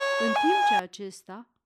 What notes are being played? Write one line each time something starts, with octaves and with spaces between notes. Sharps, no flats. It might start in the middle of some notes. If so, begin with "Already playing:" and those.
Already playing: C#5
G#5